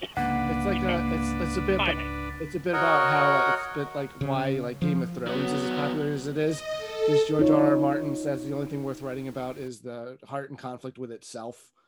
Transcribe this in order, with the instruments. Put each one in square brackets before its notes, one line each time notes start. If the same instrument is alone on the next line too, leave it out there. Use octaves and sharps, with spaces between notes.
[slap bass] C#2 G#2 D3 [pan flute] A#3 [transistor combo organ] D4 B4 [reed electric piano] F#5
[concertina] F#4 A#4 C#5 D#5 F#5
[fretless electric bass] C#3
F3
[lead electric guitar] D#3 B3 [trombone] F#3
[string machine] D#5
A4
[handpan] D#4 F4 C#5